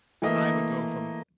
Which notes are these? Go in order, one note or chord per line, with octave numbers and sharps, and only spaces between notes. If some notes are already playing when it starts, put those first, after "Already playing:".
E3 A3 A#3 D#5 E5